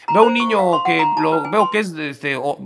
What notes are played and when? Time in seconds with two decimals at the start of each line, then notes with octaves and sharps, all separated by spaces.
0.08 A#5
0.22 C5
0.40 C#6
0.59 F5
0.73 C6
0.85 F#5
0.99 A#5
1.17 A5
1.32 B4
1.45 G#5
1.59 C6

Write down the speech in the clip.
Veo un niño que lo veo que es de, este,